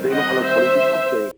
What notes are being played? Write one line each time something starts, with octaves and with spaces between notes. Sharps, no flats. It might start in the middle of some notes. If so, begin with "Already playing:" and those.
Already playing: D#3 G3 C4
D#5 F#5
C5 E5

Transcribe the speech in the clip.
pedimos a los políticos que,